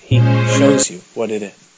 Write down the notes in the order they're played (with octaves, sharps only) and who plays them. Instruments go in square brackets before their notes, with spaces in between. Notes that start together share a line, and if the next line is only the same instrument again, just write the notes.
[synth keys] A#2 [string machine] G#3 C#4 C5